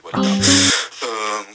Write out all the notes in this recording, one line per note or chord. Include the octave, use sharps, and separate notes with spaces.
G3 C4
G2
C#4